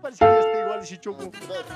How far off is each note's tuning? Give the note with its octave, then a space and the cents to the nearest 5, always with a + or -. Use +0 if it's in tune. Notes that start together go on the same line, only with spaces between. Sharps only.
A4 +0 F5 -5